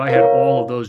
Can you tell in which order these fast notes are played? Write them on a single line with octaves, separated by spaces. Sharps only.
F5 A#4 C#5 E4